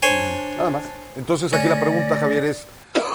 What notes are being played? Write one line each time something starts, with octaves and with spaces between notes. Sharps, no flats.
D4 C5 C#5 G#5
D3 A3 C#4 D5 A#6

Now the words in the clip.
Nada más. Entonces aquí la pregunta, Javier, es,